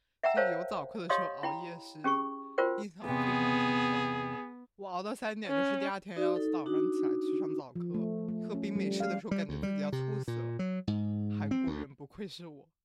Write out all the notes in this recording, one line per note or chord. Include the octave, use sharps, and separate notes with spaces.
E5 F#5 G5 A#5 E6
A#4 C5 C#5 F5 A5
G4 C#5 D#5 F5 C6 D#6
E4 G5 B5
C#4 G4 G#4 C#6
F4 F#4 A#4 C5 G5
E2 C3 B3 G#4
C#4
D#4 F#4 D5
D#4 A4
D4 D#4 F#4
F3
A3
A3
C#4
G3
F5
G3
D2
G3
C3
A#2
F#3
G#2
C4
D2